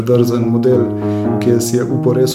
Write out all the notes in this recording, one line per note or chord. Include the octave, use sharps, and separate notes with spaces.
B2
A#2
G#2
G#2
A#2
G#2
A#2
D#3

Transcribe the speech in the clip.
drzen model, ki si je upal res